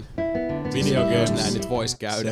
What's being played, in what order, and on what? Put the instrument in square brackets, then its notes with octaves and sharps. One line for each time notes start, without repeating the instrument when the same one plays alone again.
[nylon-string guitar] E4
B3
D3
B3
G3
E4
D3
G3
G3
E4
B2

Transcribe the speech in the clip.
Niin. Niin. Siis Video jos games, näin nyt vois käydä.